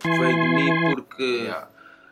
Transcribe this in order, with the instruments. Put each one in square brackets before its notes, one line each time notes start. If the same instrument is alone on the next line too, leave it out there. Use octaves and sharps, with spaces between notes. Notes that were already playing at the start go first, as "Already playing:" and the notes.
[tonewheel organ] E3 G#5 C6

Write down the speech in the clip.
Veio de mim porque Yeah.